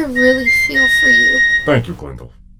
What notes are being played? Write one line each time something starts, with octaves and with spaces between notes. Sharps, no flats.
A#6
C7
A#6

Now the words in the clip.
really feel for you. Thank you, Glindle.